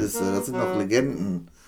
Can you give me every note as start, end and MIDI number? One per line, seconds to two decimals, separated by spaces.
0.14 0.41 58
0.53 0.80 54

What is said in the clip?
Das, das sind noch Legenden.